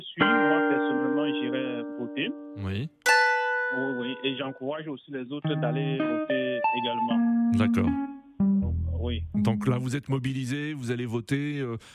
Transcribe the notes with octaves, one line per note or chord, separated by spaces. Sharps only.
D4 A#4 G5 C6
B4 A5
D#3
D#4
D5
A5
A#3
C#4
G3
E1
G#3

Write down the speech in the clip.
sûr, moi personnellement, j'irai voter. Oui. Oui, oui. Et j'encourage aussi les autres d'aller voter également. D'accord. Oui. Donc là, vous êtes mobilisé, vous allez voter, euh,